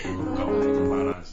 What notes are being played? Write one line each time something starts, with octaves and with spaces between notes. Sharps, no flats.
F#2
D#3
C#4
G#3
C#4
F#2
G#3